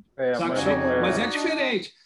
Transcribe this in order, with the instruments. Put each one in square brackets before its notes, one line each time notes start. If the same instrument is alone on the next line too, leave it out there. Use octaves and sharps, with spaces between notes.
[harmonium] F2 G#5 [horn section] D#4 F#4 D5
[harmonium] D4 D#5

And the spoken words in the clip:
É, mas, é. mas, é. diferente.